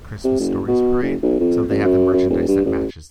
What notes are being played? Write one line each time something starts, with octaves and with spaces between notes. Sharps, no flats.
C3
F#1
B2
F#1
B1
F2
A1
F#2
F#2
E1
G2
A1